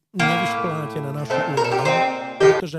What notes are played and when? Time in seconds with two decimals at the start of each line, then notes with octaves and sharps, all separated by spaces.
0.20 A2 A3 A#3
1.30 A#2 G3 A3 C4
1.57 A#4
1.64 A4
1.72 G4
1.79 F4
1.85 C4 D#4
2.40 A2 F3 A3 D#4 G4